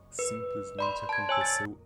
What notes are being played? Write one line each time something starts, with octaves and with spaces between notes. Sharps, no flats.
B4
D5 B5 C6
A5 G#6
C#5 G#5 E6
A6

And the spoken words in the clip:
simplesmente aconteceu